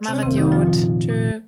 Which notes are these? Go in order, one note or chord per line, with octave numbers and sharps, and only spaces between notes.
C3 C4
F2 C3 D#3 C4
D#3 D#4
F3 F4
A#2 F3
A#2 F3